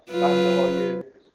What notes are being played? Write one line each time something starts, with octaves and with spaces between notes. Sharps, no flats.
F#3 F4 B4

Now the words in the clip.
بنده های